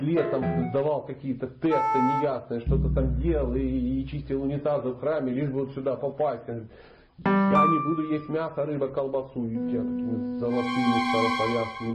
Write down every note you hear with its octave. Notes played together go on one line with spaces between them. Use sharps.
F4 G#4 A4 D#5 E5
E2 F3 G#4 E5 G5
F#5
A4
B1 D3 F#3
G3
D6
B3
G5 C6 C#6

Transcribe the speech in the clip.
лет там сдавал какие-то тесты неясные, что-то там делал, и, и чистил унитазы в храме, лишь бы вот сюда попасть. Я не буду есть мясо, рыба, колбасу. И тебя такими золотыми старославянскими